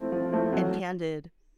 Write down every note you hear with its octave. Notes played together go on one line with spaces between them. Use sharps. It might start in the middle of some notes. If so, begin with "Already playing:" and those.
Already playing: F3 A3 C4 E4
F3
A3 C4 E4
F#3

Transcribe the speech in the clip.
and candid